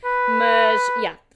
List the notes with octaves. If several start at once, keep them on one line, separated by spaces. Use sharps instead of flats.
B4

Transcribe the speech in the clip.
Mas, yeah,